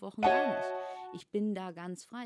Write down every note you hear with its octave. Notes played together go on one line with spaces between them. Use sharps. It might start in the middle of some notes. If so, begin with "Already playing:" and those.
F#4 C#5 D#5 E5 F#5 A5 D#7